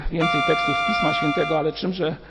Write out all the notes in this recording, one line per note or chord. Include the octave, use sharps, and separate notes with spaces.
F5 D6